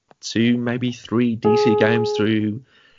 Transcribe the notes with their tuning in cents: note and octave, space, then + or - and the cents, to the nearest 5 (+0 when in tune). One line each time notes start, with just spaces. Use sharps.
G#4 +15